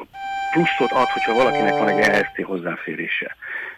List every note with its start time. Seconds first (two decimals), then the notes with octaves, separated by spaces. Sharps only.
0.19 G5
1.41 D3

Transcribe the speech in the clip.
pluszot ad, hogyha valakinek van egy EST hozzáférése.